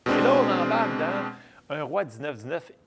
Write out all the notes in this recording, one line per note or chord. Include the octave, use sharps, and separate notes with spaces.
B2 G#3 C4 D4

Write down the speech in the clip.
Et là, on embarque dans un roi 19-19.